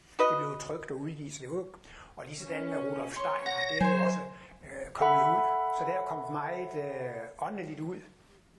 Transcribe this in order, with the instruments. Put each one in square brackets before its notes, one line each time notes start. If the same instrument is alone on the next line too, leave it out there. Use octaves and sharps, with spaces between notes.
[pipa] F#4 B4 D#5
[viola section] C#4
[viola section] C#5 [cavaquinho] C6 C#6
[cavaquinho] F#5 [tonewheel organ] A#6
[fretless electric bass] F#3 [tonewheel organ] C5 [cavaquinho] G#5 C6
[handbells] A4 E5 F#5 B5